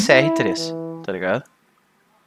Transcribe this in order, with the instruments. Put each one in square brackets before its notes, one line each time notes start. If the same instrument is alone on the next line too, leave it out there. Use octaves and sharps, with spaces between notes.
[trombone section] E4
E3